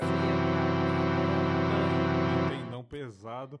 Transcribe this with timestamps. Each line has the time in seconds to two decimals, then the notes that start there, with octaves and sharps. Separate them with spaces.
0.01 F#2 C3 E3